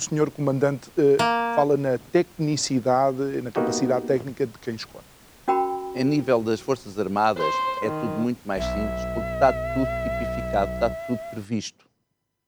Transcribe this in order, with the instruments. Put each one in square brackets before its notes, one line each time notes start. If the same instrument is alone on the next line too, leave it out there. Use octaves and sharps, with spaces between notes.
[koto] A#3
[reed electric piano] A#3 B3 D#4 F#4 G4
[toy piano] C#4 F#4 A#4 G5 B5
[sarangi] C5
D#3
[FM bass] B1 [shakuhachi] E5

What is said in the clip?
senhor Comandante fala na tecnicidade, na capacidade técnica de quem escolhe. A nível das Forças Armadas é tudo muito mais simples porque está tudo tipificado, está tudo previsto.